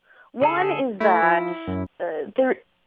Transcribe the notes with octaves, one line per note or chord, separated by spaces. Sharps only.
D3 G#4 A4
A3 E4
F3
F#2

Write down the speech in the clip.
One is that uh, there